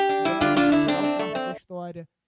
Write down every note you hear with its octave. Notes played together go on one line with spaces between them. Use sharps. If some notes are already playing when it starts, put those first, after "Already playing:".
Already playing: G4
D4
G3 E4
D3 D4 F4
D3 D4 F4
D3 E4
C4 D4
C4
A3
C4